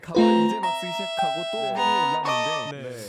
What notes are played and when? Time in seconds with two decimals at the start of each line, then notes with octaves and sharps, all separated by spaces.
0.15 A3 C4 F4 B4 A#5
0.63 E5 A#5
1.19 G5
1.75 B3 A#5
2.25 A4 D#5 C#6 D6